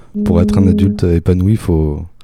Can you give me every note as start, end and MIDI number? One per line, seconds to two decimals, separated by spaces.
0.16 0.96 56